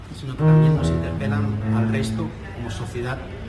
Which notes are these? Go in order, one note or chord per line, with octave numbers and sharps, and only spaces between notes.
D#3
E2
G#2
A2